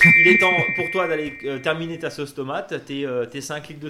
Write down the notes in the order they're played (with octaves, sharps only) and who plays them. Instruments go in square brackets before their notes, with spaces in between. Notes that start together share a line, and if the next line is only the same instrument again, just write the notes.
[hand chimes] A#6 C7 D7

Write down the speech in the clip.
il est temps pour toi d'aller terminer ta sauce tomate, tes, tes 5 litres de